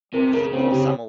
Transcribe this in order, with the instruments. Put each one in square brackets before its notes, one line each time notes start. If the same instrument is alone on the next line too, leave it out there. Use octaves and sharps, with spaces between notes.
[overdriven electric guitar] C3 [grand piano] A#4
[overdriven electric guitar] C#3 [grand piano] A#4
[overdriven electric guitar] C#3 [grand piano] C4
[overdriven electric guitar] C#3 [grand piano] G4